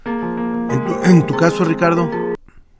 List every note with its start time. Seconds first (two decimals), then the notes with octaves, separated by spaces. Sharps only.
0.06 A#3 G#4
0.22 F3
0.37 A#3
0.54 A#3
0.69 G#3 A#4
0.85 G4
0.91 C5
1.02 G4
1.12 G#3 A#4
1.33 C4 G#4
1.49 G#3
1.65 C4
1.81 G4
1.97 A#3 A#4
2.12 F3 G#4